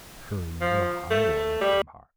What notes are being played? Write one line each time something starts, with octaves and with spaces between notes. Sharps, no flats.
F3
A3
G3